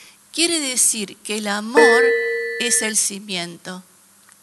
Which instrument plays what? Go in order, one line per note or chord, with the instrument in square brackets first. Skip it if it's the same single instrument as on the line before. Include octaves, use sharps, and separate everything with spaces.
[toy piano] A#4 [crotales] A6 B6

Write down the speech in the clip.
Quiere decir que el amor es el cimiento.